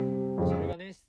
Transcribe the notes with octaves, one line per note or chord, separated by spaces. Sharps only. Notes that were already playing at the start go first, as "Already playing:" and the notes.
Already playing: C3 G3 C4
F2 C#3 F3